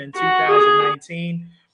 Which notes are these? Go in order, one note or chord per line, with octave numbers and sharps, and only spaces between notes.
F#4
G#4